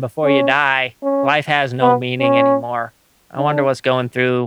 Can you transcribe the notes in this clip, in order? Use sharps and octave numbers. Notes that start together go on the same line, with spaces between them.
C#4
C#4
B3
C#4
D4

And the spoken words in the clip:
before you die, life has no meaning anymore. I wonder what's going through